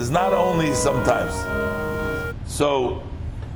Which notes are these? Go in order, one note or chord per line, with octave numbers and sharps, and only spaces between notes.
G#3 B4
G#3
D#3
F#2 A#4
F#2
A#4
G#3
D#3
F#2